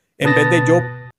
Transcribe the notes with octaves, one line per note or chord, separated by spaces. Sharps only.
B2 B4 A5 D#6 A6 A#6